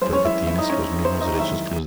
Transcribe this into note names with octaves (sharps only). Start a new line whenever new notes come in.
F#2 E3 G#3 C5
C#4 C#5
E4 E5
E4 E5
D#4 D#5
C#4 C#5
C5
D#4 D#5
F#2 D#3 G#3 E4 E5